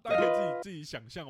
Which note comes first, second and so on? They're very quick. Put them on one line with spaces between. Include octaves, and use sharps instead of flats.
D#5 F5 F4 B4